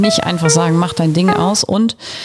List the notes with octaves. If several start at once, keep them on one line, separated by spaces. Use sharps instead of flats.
E5
A#4
G#4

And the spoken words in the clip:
nicht einfach sagen, mach dein Ding aus und